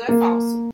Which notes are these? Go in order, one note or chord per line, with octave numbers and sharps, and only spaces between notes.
A#3